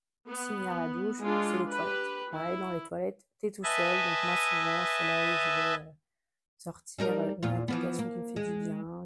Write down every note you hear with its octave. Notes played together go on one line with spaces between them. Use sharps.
B3
G#3 D4 F4
G4 B4
E4
B4 D#5 E5 G#5 A5
G3 D#4 A#4
E2 A#2 F4
E3 F3 B3
A#3
G#3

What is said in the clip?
similaire à la douche, c'est les toilettes. Pareil, dans les toilettes, tu es tout seul. Donc moi, souvent, c'est là où je vais euh, sortir euh, une application qui me fait du bien.